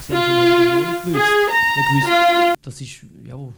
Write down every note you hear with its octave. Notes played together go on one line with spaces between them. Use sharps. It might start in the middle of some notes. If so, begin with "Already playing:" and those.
F4
G#4
A#5
F4